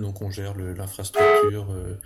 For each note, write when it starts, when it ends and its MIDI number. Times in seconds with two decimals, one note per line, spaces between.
1.16 1.46 68
1.16 1.36 69
1.16 1.36 76
1.16 1.36 78